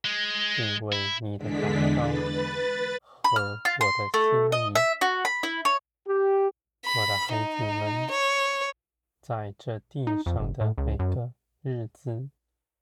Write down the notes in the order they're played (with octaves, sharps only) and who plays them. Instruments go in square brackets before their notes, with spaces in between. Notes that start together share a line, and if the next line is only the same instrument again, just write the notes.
[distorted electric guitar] G#3
E4
[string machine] E2 D3 G#3 D4 B6
B4 A6
[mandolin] B5
F6
F4
C6
A3
D#5
E5
F#4
B5
E4
C#5
[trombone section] G4
[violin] B5
D#4
C#5
[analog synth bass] D#4
F2
F#1
A2
C#2
F#2